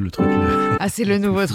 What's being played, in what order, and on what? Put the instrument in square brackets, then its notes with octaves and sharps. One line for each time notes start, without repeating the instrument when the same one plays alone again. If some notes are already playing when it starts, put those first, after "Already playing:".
[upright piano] D3 G3 C4 F#4 [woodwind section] A4